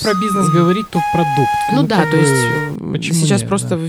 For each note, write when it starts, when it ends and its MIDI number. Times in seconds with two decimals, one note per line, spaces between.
0.07 0.83 87
0.95 1.75 80
1.95 2.66 70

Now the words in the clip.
про бизнес говорить, то продукт. Ну, ну да, то бы... есть сейчас нет, просто да?